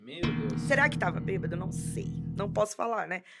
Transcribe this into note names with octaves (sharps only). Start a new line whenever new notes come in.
E1 D#3 A#3